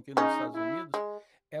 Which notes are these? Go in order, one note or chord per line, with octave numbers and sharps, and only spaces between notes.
C#3 C#4 D#4
E4
G#3